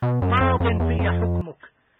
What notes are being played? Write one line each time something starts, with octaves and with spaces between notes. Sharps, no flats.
B2
F#2
F2
F2
E2
F2